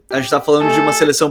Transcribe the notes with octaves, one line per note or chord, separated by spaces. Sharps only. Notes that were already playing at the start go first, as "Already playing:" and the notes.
G4
A3 D#4 G4 A4 G#5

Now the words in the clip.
a gente está falando de uma seleção,